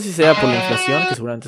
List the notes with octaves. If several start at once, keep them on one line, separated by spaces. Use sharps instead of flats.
D3 C6
G#3
F#3
F#4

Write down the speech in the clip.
si sea por la inflación, que seguramente